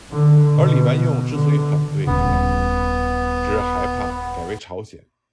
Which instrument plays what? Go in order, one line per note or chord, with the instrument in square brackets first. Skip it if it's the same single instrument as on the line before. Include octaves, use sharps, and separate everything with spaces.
[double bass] D3
B2
D3
[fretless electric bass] D#1 G#1 C#3 [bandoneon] B3